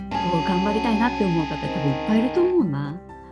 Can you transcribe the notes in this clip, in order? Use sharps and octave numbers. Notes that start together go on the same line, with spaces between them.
G2 F#3 C#4 G#4 G#5 A5
D#3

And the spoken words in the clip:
こう頑張りたいなって思う方多分いっぱいいると思うな。